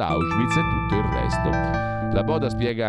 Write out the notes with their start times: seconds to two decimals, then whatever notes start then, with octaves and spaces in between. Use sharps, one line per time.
0.10 E3 D6
0.21 E6
0.31 A5 D6
0.37 A2
0.51 A5 D6
0.64 B1
0.92 B1 G5 B5
1.12 G5 B5
1.19 B1
1.33 E5 A5
1.46 E3
1.53 D5 G5
1.73 A2 D5 G5
2.01 A2
2.28 A2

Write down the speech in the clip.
Auschwitz e tutto il resto. La Boda spiega